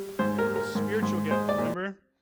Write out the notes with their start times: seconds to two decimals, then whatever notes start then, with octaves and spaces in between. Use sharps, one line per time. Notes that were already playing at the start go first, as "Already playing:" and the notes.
Already playing: G3
0.19 G#2 C5
0.39 A#4
0.47 G3
0.56 A#4
0.75 G#2
1.02 G#2
1.31 G#3 C5
1.49 D5
1.58 A#2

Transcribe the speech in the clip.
This is a spiritual gift, remember?